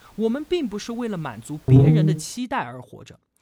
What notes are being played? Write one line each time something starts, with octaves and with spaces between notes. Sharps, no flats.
C3
C#3
D#3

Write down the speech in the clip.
我们并不是为了满足别人的期待而活着，